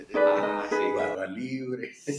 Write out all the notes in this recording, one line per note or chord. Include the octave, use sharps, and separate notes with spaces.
D#4 G#4 B4 D5
D#5
D#4 G#4 B4
E5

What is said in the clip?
ah, sí. barra libre,